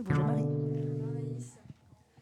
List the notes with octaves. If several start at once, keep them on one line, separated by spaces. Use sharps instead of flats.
B2 D3 A#3